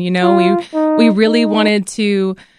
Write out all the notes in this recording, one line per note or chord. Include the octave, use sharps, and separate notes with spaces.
F4
D#4
D#4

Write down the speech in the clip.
You know, we we really wanted to